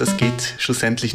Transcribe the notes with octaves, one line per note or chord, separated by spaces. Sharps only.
G3
B2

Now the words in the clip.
das geht schlussendlich